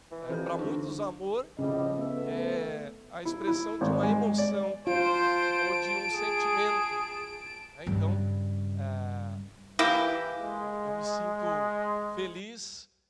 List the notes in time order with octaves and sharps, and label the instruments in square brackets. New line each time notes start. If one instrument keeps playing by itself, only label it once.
[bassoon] E3
[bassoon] F2 [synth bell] E3 G4 G6
[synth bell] D3 D4 D#4
[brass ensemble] A2 F3 G3 [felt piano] C#3 [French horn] D#5
[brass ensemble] A3 E5 [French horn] B3
[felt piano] E4
E4
G#1
G#3
D5
[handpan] F4 [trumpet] C5 [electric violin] A5 D7
[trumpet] G#4
[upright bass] G2 C#3
[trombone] E3 [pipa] A#3 E4 G4
[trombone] G#3